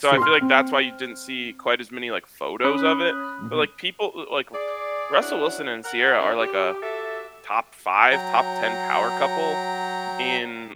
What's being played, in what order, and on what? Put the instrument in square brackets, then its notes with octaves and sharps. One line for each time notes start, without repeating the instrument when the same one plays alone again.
[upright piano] C6 F6
C4
[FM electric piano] C#4 B5 D#6 F#6
[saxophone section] G#4 D5
F#2 F#3 D4 E4 F#5
A#4 F#5
D2 D3 C#4 A#4 D5
G4
F#4 G4 A4 E5
[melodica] F#3 G5 A#5